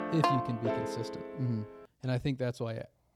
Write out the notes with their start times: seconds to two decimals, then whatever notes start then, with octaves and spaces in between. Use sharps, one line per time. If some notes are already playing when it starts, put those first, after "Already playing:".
Already playing: F3 A3 D4
0.24 F4
0.65 G#3 C4 E4 A4